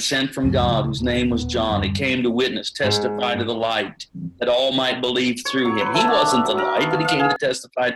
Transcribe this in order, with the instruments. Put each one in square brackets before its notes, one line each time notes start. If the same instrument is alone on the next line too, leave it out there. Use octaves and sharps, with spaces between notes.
[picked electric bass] C#2 F#2 A2 F#3
C#2
D1
D#1 B3
D1 G1 F#2 G3
[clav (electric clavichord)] G#2
[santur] C#5
F#3
B4
A3
D4
E5
F#3
A#4
B3
F5
F5
G#4